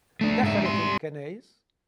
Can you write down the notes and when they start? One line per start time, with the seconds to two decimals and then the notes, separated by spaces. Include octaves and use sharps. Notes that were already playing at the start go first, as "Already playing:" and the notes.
0.21 A3 D4
0.43 G#2 E5
0.61 G3 C6